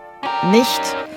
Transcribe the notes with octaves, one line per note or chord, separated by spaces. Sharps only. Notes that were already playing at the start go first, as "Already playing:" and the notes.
C#4 G4 A#4 D5